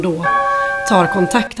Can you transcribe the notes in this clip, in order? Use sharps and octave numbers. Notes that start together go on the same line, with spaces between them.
C#5 G5